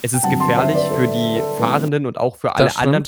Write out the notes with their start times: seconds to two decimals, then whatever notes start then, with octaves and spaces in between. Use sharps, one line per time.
0.14 G5
0.23 G2 D3 F#3 C4 F#5 A5
0.40 A5 C6
0.57 C5 E5
0.74 B4 D5
0.91 A4 C5
1.36 A4
1.58 A2 E3 G3 C4 B4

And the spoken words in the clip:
Es ist gefährlich für die Fahrenden und auch für alle anderen stimmt.